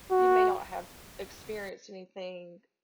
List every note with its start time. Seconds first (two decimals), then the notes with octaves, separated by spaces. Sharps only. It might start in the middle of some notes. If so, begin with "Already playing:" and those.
0.11 F#4